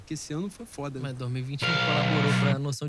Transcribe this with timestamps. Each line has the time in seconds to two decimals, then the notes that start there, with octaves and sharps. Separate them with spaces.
1.62 B1 F5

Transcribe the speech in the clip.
Que esse ano foi foda. Né? Mas 2020 não colaborou pra noção